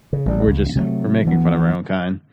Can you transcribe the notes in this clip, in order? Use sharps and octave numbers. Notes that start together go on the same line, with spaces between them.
C#3
A1 G3
C#2
C3 F#3 G3 A3
D2 E3 A3 B3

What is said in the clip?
We're just Yeah. we're making fun of our own kind.